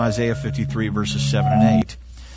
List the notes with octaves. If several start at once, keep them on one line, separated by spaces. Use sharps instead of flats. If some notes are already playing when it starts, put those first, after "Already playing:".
Already playing: D#5
C#3
G#3
C#3
F#5
A3 E5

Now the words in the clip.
Isaiah 53 verses 7 and 8.